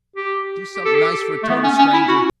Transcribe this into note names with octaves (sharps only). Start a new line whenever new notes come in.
G4
G4
A4
G4
A3
B3
C#4
C#4
E4
F#4